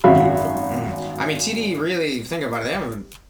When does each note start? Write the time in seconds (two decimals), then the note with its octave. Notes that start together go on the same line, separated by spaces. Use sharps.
0.04 G#1 F#2 F#4 E5 F5 B5